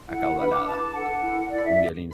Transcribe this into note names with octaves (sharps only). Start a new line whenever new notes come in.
E4 A4 F#5
D4 B4 B5
D6
E4 B4 A5
D4 A4 F#5
E4 A4
E4 A4 D5
E5